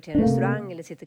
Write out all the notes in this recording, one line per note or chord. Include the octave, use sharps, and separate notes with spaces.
C3 A3 A#3 D4